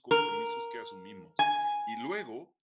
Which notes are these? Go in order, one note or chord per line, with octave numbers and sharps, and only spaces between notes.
A#4
G#5